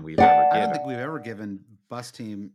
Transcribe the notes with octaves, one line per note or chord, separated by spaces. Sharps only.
D5 F#5 A5